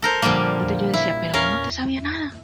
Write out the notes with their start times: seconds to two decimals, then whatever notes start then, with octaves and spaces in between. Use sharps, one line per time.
0.02 A4 A#4 C5
0.22 A#2 D3 F3 G3 A#3
0.94 E4
1.34 C#4 A#4 F5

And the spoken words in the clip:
Entonces yo decía, pero no te sabía nada.